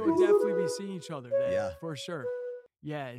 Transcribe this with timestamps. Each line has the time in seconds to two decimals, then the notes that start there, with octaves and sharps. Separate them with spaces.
0.05 E4
0.16 F#4
0.27 G#4
0.39 B4
1.31 C#5
2.22 B4